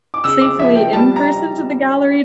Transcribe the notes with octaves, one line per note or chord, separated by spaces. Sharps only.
D6
C#3 E6
D6
F3 E5
G5
G3 A5
A#5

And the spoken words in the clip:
safely in person to the gallery